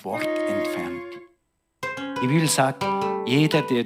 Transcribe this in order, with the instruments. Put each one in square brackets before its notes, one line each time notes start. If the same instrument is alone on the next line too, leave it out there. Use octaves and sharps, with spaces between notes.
[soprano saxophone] D#4 [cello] F4 C#5
[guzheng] C5
C#4
B4
G3
A3
B4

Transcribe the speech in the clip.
Wort entfernt. Die Bibel sagt, jeder, der